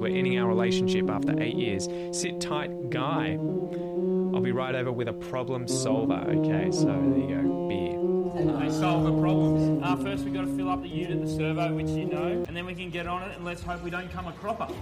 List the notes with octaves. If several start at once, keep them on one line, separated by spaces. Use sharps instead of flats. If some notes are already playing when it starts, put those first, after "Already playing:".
Already playing: F#3
C#3
D#3
F3
F#3
F3
F3
F3
F3
D#3
C#3
D#3
D#3
F#3
F3
F3
F#3
F#3
F3
C3
C#3
F3
D#3
F#3
F3
D#3
C#3
C3
C#3
F3
F#3
F3
D#3
C#3
D#3
C#3
C3
C#3
D#3
F3
D#3
F#3
F3